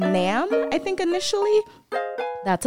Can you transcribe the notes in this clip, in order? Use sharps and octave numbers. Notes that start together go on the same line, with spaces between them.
D4 D5 E5
C#4 A#4 D#5
D5
A#5
G#4 C5 D#5 F5
B4 F5 G#5